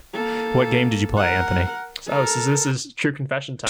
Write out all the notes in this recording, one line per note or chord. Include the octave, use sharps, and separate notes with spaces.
A#3 A4
A#4 F#5
A4 A#4